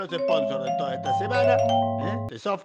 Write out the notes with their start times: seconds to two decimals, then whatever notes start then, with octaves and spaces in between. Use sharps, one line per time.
0.09 C4
0.18 C#5
0.28 G#3 E5
0.49 E3
0.67 F3 F5
0.86 G#2
1.05 G#2 G5
1.24 G#2
1.35 C#5
1.44 G#2 E5
1.59 A#3 F5
1.69 G5
1.82 G#2
2.01 G#2